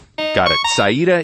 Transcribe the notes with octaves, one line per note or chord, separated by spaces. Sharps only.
D#4
C#6
A#5